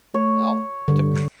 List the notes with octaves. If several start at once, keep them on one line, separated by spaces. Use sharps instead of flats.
A3 C#5
G2 D3